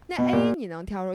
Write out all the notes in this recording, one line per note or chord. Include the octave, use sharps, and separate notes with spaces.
B2
A#2